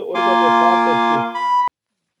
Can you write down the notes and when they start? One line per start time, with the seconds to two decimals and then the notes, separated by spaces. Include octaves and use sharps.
0.15 A#3 F4 G#5 C6 D6
1.34 B5